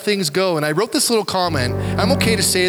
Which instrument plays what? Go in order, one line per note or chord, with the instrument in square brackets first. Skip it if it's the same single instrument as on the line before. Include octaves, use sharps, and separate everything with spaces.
[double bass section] G1 D3 F#3 G3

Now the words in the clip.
things go. And I wrote this little comment. I'm okay to say